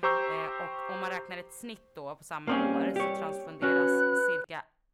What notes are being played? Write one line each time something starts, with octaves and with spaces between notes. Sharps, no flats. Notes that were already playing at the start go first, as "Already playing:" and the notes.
G4 C5 A#5 C#6 E6 G6
G3 A#3 C4 C#4
G4 C#5
C#4 F#4 B4 F#6